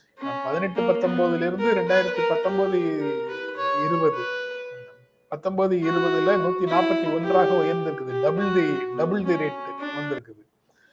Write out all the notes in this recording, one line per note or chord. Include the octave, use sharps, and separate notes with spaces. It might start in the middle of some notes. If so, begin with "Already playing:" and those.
C#4
A#3
B3
A#4
B4
A#4
G4
A#4
B4
C#5
B4
F#4
E4
G4
G4
F#4
B3
C#4
D4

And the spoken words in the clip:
பதினெட்டு பத்தொன்பதுல இருந்து ரெண்டாயிரத்தி பத்தொன்பது இருபது. பத்தொன்பது இருபதுல நூத்தி நாற்பத்தி ஒன்றாக உயர்ந்திருக்குது. Double the double the rate வந்திருக்குது.